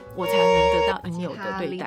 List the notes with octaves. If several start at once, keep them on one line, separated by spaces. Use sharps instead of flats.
A#4 C#5